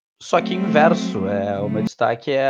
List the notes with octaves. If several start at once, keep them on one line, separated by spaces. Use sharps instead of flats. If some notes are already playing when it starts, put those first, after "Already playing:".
F#3 A3 C4
C#3 F#3 A3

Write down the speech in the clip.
só que inverso. É, o meu destaque é.